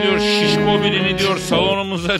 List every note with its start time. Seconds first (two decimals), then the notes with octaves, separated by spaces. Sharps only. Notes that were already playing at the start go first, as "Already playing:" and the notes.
Already playing: G#3 A#3
0.43 D#3 G3 B3 E4
0.97 F#3
1.51 A2 F3 A3 D4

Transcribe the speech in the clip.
diyor şişko birini diyor salonumuza